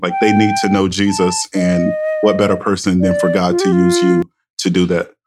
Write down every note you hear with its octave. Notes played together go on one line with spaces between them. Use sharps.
G5
A5
D#5
D5
F4
G4
F4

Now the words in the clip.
Like they need to know jesus and what better person than for god to use you to do that.